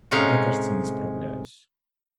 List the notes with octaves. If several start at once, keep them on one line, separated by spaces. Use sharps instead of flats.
A2 C3 G#3 C#4 D#4 F5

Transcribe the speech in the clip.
я кажется, не справляюсь